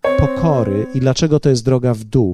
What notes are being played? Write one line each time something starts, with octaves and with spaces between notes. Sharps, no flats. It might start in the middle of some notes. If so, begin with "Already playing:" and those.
C4 C#5